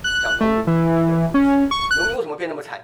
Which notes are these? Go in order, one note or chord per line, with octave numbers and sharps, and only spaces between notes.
F#6
A3
E3
C#4
C#6
F#6